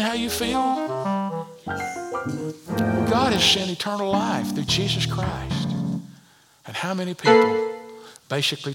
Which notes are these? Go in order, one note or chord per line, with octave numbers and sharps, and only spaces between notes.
C2
E2
C2
C4
D#4
C3
G3
E3
F#1 G5 F6 G6
F#5 C7
F4
B4 C5 G5 B5 D6 F6
G#2 B2 D3
D#3 A#4
E2 G#2 F3 A3 A#3 G5
G3 A#3 D4
D#1
C2
C#3 F3 G3 A3
A#3 A4 B4 B5 C7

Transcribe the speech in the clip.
how you feel? Well, God has sent eternal life through Jesus Christ. And how many people basically